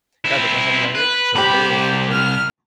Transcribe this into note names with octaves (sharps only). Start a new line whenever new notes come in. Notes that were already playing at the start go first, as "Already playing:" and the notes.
C4 E4
B4
C2 G4 C5 B5
F6